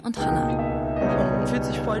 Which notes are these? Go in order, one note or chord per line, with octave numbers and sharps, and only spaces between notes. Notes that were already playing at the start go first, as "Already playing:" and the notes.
C#2 B2 A#3 D#4 G5
E5
D#5
C#2 B2 G3 B3 D#4 C#5